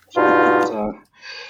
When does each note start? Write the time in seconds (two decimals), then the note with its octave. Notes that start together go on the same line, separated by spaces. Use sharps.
0.16 G2 B2 D#4 F4